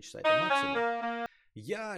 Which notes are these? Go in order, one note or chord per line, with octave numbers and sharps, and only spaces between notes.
D#4
C#4
A#3
A#3